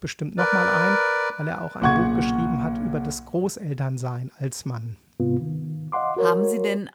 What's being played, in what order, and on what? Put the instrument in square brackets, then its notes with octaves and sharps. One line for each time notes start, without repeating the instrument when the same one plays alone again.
[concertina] A#4 B4 D5
[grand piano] B1 A#2 C#3 F#5 C#6 G#6
[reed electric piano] G#2 C3 B3 F4
D#3
D#5 F5 F#5 C6 D6
F#4 A#4 C#5